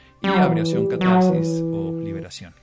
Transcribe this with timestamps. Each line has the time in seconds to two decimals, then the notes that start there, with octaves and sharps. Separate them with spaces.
0.24 G3
0.34 F#3
0.44 E3
0.73 G3
0.95 E3
1.01 F#3
1.29 E3